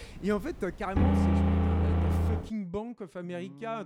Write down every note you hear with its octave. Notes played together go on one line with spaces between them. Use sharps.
E2 G3 C#4